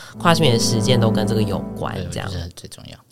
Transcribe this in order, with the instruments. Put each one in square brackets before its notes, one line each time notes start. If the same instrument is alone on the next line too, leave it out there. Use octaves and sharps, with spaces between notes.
[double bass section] A1 A2 G3 A3 B3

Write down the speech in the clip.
跨性别的实践都跟这个有关，这样是最重要。